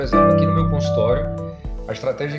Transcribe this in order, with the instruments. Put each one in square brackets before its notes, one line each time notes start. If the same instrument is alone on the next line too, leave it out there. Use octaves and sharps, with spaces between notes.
[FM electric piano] G2 E3 D5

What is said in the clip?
exemplo, aqui no meu consultório, a estratégia